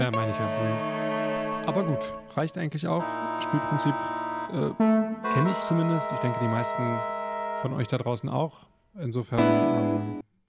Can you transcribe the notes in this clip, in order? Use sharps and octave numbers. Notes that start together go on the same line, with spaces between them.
D#3 A3 D#4 C#5
A#2 D#4 E4
A3
A3 F#4 B4 C5
G#3 A#4 E5
G#3 B3 D4 E4